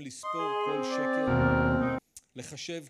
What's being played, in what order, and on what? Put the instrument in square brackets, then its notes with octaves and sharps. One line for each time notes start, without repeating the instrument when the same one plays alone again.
[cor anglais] D#5 [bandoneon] C6
[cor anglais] G#4
[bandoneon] C4
[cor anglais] D5
[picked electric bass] D#2 B2 [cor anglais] A#4
[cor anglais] D#4